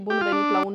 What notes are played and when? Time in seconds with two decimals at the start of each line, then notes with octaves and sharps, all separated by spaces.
0.10 G4
0.21 F4
0.32 D4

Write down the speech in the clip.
bun venit la un